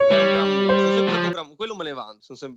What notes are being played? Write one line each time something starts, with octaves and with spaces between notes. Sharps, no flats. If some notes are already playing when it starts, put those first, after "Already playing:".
Already playing: C#5
G3
C5
F3